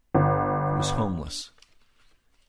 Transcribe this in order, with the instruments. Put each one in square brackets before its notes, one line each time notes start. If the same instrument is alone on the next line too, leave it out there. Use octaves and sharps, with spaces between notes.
[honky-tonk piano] G1